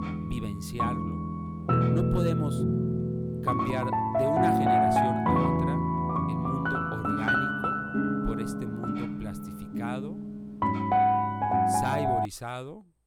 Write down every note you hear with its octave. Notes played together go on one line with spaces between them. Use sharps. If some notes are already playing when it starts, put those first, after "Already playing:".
Already playing: E2 D3 G#3 C#6
E2 D3 G#3 C#6
E2 B2 F#3 A3 E6
E2 B2 F#3 A3
A2 F#3 C#4 E4 C#6
C#6
B5
B5
A5
E5
A2 F#3 C#4 E4 F#5
F#5
G#5
E2 C#3 F#3 B5
C#6
B5
D6
E2 C#3 F#3 C#6
D6
F#6
E6
C#3 G#3 D4 E6
F#6
E6
E6
C#3 G#3 D4
D3 G#3 D4 E6
D3 G#3 D4
G#2 F#3 C#4 B5
F#5
G#5
G#2 F#3 C#4 F#5
G#5
E5
F#5